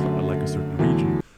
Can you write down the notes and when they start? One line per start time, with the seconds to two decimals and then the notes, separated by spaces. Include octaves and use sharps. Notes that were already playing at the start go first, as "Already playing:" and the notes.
Already playing: F#2 D3 A3
0.79 E2 D3 F#3 A3 E4